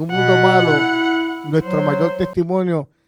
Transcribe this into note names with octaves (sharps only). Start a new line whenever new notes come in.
B2 F#5
E4
F#3 C5